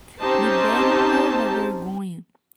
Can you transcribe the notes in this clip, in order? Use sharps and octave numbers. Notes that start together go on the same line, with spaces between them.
C4 C#4 D#4 G4 C5 A5